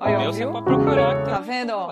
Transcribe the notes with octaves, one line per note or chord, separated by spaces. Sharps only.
A2 G#3 E4
E2 C#3 G#3 F#4
G#4
A4
C#5